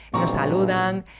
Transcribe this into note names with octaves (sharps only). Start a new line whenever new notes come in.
B1 G2 A#2 F3 C4 A#5 C#6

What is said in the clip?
nos saludan.